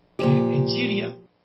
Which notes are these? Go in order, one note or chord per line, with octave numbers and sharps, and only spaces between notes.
A#2 F3 G4